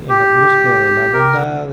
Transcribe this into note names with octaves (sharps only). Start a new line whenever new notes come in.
G4
A#4